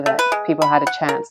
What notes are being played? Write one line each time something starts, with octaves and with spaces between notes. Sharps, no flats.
A3
B4
G#3
B5
F#5
A#4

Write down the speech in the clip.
that people had a chance